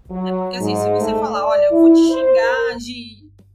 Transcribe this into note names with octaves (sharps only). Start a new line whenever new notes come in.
F#3
G#2
A3
D5
E4
C5
A#4